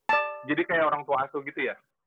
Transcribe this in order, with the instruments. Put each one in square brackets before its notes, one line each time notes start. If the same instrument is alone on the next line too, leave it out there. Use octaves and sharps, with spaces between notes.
[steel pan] D5 A5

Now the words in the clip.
Jadi kayak orang tua asuh gitu ya.